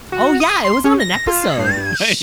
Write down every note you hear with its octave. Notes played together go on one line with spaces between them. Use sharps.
F#4
D#6
C6
C#4
A#6
F4
G2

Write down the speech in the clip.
Remember. Oh yeah, it was on an episode. Shit.